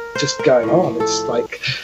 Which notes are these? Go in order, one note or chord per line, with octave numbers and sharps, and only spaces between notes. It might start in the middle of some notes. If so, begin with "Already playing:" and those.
Already playing: A#4
C5
A#4
A2 F3
A4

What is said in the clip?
just going on. It's like